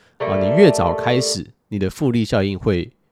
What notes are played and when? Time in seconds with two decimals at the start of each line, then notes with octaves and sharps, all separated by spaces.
0.20 G3 A3 A#3